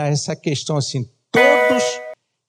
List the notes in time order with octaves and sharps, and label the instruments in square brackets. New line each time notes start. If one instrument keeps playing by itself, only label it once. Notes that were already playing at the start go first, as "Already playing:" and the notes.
[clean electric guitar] B4 F#5 [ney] D#5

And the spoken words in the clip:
A essa questão assim: todos